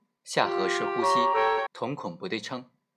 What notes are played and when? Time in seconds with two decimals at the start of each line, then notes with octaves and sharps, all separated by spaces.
0.43 F4 G4
1.03 C#5 A#5
1.34 A4 C#5 G5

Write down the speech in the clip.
下颌式呼吸，瞳孔不对称，